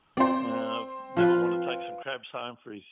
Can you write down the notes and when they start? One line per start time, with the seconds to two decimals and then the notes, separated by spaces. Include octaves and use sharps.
0.17 C4 C5 D5
1.17 F3 F4 B4